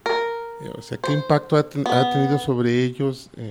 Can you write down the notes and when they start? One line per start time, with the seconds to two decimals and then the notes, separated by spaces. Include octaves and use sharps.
0.06 A#4
1.04 C5
1.86 B3